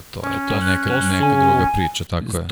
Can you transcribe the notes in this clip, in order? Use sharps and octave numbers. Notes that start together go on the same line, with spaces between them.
C#4
F#6
G#5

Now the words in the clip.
To je, to, to, to je neka, to su, neka druga priča, tako je.